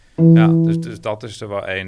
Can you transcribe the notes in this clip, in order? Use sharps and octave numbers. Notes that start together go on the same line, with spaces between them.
E3